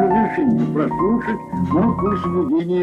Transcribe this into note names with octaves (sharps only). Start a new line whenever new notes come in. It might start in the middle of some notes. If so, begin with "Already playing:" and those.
Already playing: D#3 F#3 C4 F5 F#5
A5
D#3 F#3 A#3 C#4
A#5
C6
A#5
F#2 C#3 F3 C4 A#5
C6
A#5
C6
C#6
D#6
C#6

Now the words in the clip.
разрешение прослушать мой курс ведения